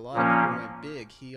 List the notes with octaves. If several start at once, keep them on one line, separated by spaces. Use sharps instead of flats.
A#2 F3 A#3 C#4